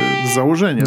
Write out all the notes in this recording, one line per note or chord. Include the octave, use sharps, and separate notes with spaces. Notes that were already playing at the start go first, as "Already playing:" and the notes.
Already playing: G4